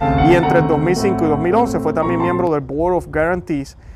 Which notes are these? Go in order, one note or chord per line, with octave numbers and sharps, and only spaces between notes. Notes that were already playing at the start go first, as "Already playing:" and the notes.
Already playing: D#2 C#3 A3 C4 F5 A5
F#5
A5
D#2 C#3 A3 C4 F#5 A#5
A2 A3 C4
A2 A3 C4
A#2 F#3 A3 C4 A#5 C#6
A5 C6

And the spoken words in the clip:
y entre el 2005 y 2011 fue también miembro del Board of Guarantees